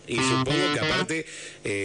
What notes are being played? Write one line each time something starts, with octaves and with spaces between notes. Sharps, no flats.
C3
D3
D#3
F#3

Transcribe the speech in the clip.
Y supongo que aparte